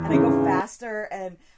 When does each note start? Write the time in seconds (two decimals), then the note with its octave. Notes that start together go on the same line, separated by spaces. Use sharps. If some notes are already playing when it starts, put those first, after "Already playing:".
Already playing: E2
0.09 C#3 E3